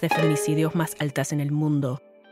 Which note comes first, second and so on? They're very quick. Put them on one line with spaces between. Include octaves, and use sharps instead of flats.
G#5 D#5 D5 G#4